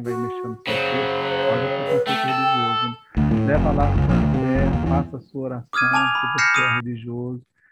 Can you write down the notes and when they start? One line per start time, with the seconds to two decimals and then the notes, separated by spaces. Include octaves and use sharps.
0.06 F#4
0.67 C#3 F#3 C5
1.88 B4
2.07 A3 G5
2.29 A4
3.17 D2
3.31 A2
3.54 F1
3.80 F#1
3.96 C#2
4.09 A#1
4.21 D2
4.34 C3
4.55 F1
4.73 D#2
4.86 E2
5.73 D6 D#6 F6 G#6 D#7
5.93 G#5 A5 D6 F7
6.15 B5
6.38 F6 G6 A#6 C7 C#7 E7
6.54 D#6 D#7 F7